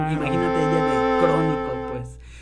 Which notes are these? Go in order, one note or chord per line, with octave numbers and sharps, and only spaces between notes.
C4 A4